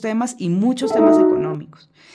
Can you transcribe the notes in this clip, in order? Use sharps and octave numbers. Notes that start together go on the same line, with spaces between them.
A4
E5
D#4
F#4